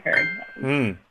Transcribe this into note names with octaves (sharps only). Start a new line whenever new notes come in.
G6 C7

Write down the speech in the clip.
her. Mm.